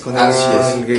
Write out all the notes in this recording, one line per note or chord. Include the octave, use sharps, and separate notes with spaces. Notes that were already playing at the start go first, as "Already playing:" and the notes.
C3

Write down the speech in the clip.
con el, Así con es, el gay.